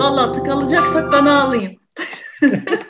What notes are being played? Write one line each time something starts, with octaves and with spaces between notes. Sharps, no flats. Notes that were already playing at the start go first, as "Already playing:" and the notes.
Already playing: E2 C3 F3 C4 G4
D6 F6
D6 F6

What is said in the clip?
Vallahi tık alacaksak ben ağlayayım.